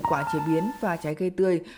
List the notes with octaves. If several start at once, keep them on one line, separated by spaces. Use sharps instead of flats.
A#5
F6
A5
A5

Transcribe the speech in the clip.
quả chế biến và trái cây tươi